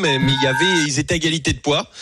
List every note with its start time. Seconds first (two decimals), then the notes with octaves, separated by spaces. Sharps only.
0.06 A#5 G#6
0.21 A#5
0.27 F#6
0.37 A5
0.48 A#5 G6
0.68 F#6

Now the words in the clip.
mais, mais il y avait, ils étaient à égalité de poids.